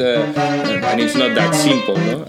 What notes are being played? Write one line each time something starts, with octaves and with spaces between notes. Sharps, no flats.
D3
C#3
C#4
A#2
D4
C#4
E3
D3
C5
E3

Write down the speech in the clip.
uh, and, and it's not that simple, no.